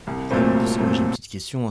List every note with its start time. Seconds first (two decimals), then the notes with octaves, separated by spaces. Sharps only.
0.07 C2
0.31 A#2 F#3 A3 C4
0.55 C2
0.78 A#2 F#3 A3 C4